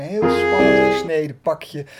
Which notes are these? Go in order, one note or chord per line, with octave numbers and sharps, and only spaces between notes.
F2 F4 G#4 A#4
C2 D5